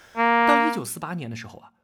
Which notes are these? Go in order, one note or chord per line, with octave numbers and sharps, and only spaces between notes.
A#3